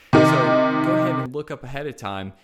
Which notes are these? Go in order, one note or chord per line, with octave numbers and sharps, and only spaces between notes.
C3 D#3